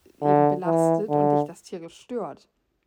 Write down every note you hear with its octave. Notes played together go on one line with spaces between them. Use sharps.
D3
E3
D3